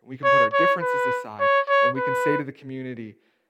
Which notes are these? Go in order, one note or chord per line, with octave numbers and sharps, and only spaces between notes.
C#5
C#5
B4
C#5
C#5
B4